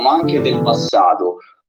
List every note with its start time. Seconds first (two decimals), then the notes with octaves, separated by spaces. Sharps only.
0.23 D3 F3 A4
0.37 A2 C3 D4
0.52 B2 D3 E3
0.67 B3